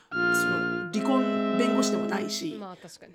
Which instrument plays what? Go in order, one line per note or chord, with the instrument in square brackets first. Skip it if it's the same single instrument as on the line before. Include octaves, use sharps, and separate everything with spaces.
[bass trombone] A#1 [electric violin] F4 F6
[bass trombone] G#3 [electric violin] C4 E5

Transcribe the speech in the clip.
その離婚弁護士でもないし、まあ確かに。